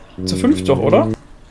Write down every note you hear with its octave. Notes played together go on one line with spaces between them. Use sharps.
F#2
F#2
A2